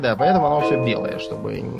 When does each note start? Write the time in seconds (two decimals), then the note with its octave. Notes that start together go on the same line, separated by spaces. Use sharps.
0.19 F#5 G5
0.60 E4 A4 C5 D#5 C6 D#7